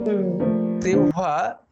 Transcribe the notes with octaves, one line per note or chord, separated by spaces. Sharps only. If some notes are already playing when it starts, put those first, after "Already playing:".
Already playing: G3 A#3
F3 A3
D3 F3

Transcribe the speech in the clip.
हं. तेव्हा